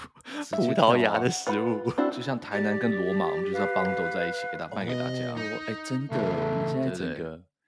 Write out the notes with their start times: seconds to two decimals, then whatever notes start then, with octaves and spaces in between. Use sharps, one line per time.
0.53 E5
1.14 F#5
1.47 F4 B4 F#5 B5
1.98 C4 D4 E4 F#4
2.52 G4 D5
3.53 B4 F5
4.90 D#5
5.37 D#4
6.12 C#3 E3 A3